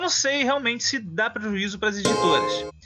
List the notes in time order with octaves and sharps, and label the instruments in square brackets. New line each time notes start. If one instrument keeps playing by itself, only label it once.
[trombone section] D#3 F4 G#4 [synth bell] A4 F5 [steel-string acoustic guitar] C5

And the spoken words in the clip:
não sei realmente se dá prejuízo para as editoras.